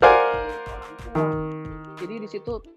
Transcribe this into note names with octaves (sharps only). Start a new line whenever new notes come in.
A#4 C5 D5 F5 F#5 G#5
D#3